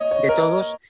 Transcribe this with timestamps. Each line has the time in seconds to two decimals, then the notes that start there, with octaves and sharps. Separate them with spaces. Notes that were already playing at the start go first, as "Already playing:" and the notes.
Already playing: C#5 D#5
0.11 C#5
0.29 A#4